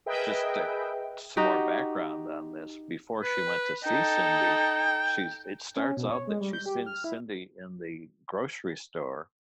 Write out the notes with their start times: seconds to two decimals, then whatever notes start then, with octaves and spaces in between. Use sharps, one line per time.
0.06 G#4 A#4 B4 D#5 E5 G5
1.37 D#4 F#4 G4
3.23 B4
3.84 D#4 A4 G5
5.76 C#4
5.97 B2
6.10 C#5
6.27 G#3
6.41 G3
6.53 G6
6.66 G4
6.86 F6
7.04 E4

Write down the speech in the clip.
just to, some more background on this, before she went to see Cindy, she's it starts out that she sees Cindy in the grocery store,